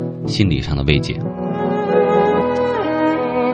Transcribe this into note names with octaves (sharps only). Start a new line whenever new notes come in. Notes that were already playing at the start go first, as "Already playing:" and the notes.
Already playing: B2 E3
A2 D3
B2 E3
F#3 B3
F#3 B3
E3 A3
F#3 B3
F#3 B3
E3 A3
F#3 B3
A3 D4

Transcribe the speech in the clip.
心理上的慰藉。